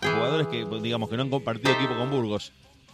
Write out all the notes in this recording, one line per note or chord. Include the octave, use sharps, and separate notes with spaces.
E3 G#4 G5
D#4 G4 A4 C5 E5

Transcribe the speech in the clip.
Jugadores que, digamos, que no han compartido equipo con Burgos,